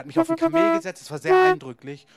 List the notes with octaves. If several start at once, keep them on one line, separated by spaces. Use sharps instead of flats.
E4
E4
E4
E4
F#4